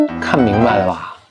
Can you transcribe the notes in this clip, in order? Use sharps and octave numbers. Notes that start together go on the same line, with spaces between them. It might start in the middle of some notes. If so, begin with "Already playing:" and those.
Already playing: E5
E2
E2
E2 F#5
B2 G5
E5
F#3 F#5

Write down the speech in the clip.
看明白的吧？